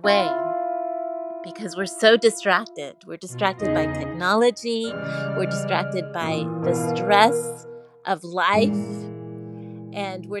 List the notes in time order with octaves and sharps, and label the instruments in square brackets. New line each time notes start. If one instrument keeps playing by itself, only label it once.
[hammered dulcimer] E4 F4
[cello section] B2 F4
E2 C#3 D#4 G#4 D#5
[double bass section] C#3 E3 G3 [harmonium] G#3 D5 [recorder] F6
[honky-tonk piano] A#2 D#6 [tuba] E3
[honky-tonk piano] B2 B3 F5 [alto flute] A#4
[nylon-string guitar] A#2 E3 G#3 A#3